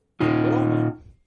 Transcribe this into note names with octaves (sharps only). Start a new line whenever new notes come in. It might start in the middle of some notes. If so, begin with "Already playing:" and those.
A#2 D#4 F4